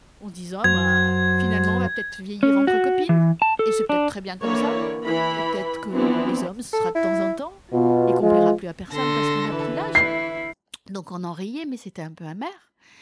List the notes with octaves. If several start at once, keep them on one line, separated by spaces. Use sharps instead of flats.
F#2 F#3 C5 G#6
C#4
F#4
E3
A5
A4
D4
D3 E3 A#3 E4 C#5 D5
E3 E4 B5
E3 B3 C4 D4 E4
A4
E4
B2 F4
F3 G#3 F4
D3 A4 C6 A#6
E3 B4
E4 C7